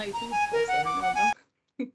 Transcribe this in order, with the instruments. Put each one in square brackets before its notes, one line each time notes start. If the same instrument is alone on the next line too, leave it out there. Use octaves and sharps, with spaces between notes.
[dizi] A#5
G#5
A#4
F#5
D6
F#5
G#5